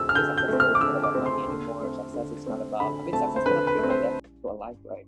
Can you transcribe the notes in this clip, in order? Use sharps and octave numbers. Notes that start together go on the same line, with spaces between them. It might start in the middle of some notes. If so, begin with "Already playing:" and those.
Already playing: D3 A3 C4 E6
F6
D3 G6
G6
A3 C4
F6
D6
D3 E6
D6
A3 C4
C6
D3
A3 C4
D3
A3 C4
D3 B5
A3 C4 A5
C5
D3 B4
B4
A3 C4
C5